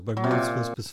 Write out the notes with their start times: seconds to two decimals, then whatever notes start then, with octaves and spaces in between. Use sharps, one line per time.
0.17 F#3
0.24 C3
0.31 A#2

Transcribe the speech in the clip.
bei mir jetzt bloß bis